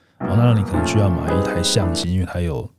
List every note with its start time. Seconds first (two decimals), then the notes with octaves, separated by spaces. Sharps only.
0.20 C2 B2 F#3 A#3
0.74 A#2 F3 A3 C#4 F4
1.26 G3 C4 D#4 G#4 B4
1.82 E3 A3 D4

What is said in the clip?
哦，那你可能需要买一台相机，因为它有。